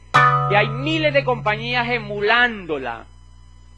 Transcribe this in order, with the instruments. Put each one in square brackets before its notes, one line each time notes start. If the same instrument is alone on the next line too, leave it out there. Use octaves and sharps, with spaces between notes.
[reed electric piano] C#3 E6 [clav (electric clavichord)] B3 D5 [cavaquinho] B4 C#6 D#6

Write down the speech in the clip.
que hay miles de compañías emulándola